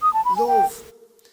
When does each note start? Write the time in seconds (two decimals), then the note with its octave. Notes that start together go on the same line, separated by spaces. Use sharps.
0.02 D#6
0.14 A5
0.25 B5
0.36 G#5
0.48 G5